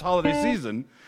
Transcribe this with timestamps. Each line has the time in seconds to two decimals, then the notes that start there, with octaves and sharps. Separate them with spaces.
0.25 D4